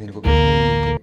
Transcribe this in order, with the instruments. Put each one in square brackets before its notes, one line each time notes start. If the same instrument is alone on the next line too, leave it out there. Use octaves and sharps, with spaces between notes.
[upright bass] A1 D2 [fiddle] A#3